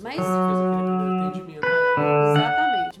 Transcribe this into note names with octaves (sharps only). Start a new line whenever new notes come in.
F#3
B4
D3
F#5